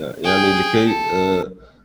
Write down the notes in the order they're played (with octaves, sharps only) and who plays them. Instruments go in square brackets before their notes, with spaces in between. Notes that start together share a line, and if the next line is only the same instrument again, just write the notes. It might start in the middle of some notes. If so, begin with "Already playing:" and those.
[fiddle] G#4 G5
A4